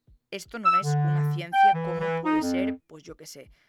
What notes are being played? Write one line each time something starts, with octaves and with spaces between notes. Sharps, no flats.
E6
D3
G5
E3
E3
D#4
F2